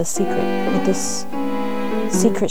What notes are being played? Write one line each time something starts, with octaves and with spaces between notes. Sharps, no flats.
G3 B3 D4 F4 G4 B4
F#4
F4
C4
C#4
G#3 C4 C#4 E4 G#4 B4
A3
F#3
G3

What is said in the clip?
a secret, with this secret